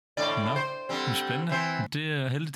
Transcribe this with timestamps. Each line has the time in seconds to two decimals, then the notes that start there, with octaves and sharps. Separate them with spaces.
0.17 A2 D3 D5
0.56 C5
0.89 D3 G3 C4
1.49 E3 C4 C5